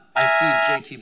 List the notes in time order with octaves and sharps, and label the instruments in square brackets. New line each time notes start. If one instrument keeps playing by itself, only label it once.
[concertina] E5 G#5 A#5 F6